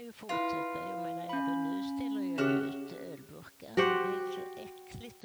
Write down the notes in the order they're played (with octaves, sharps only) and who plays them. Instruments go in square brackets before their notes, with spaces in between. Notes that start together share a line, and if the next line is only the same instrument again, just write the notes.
[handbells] E4 B4 F5 [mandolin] F4
[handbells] C#4 B5
[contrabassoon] C#3 [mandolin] F#4 F6 F#6 [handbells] G4 E5
[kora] F#4 G4 C5 F#5